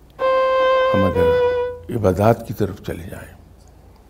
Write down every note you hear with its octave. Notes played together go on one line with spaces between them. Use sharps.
C5
B4